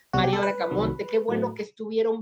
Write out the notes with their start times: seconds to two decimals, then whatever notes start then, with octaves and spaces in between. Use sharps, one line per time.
0.13 C2 B2 G3 F#4
0.24 G4
0.33 A4
0.43 B4
0.71 C2 C3 D#3 F#3
1.29 A2 F#3 A3